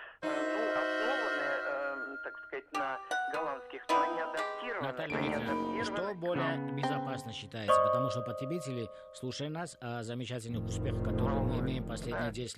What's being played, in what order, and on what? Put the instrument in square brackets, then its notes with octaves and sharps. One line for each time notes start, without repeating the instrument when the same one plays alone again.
[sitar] D#4 [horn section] F#4 C5 E5
[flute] F6
[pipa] G4
F#5
B3
B3 C4 D#4 E4
G#3 G4
[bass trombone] D#2 [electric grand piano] A3 D7
[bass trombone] F#1 [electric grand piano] A#3 D#4 [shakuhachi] B5
[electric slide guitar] C#3 B3
[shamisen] C4
[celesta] C5 D5 D#5 C#6 D#6
[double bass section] F1 A2 D#3 F3